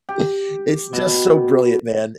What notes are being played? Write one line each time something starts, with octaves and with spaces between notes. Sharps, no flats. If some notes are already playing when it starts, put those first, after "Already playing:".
G4
B2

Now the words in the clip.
It's Yeah. just so brilliant, man.